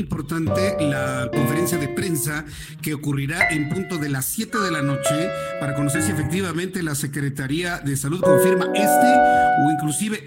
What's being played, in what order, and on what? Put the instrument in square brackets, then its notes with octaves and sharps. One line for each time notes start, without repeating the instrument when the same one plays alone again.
[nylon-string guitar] D2 [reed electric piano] G2 D5
[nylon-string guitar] D#3 A#3 F4
F4
[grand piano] F5 B6
[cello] C#5 [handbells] D6 D#6 F#6
[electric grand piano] E5
[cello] G2 D#3 [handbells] D#4
[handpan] F#3 C#5 [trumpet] B4
[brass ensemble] B3 D4 [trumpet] F#5